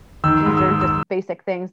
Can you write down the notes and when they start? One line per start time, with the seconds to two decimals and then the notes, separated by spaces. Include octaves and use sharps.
0.24 D#3 E6
0.46 G#2
0.57 E6
0.69 G#2
0.81 E6